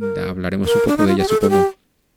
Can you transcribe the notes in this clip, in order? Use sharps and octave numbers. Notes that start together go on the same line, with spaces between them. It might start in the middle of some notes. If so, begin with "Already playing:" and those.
Already playing: A#4
A#4
D4
D#4
F4
G4
A4
A4
G4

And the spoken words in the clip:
hablaremos un poco de ella, supongo,